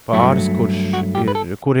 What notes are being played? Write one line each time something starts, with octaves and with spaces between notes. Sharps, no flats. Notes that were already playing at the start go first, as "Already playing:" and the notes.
G2 F#3 A3 E4
F#4
G4
B4
A4